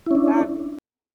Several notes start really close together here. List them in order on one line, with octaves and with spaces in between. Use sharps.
E4 C#4 D4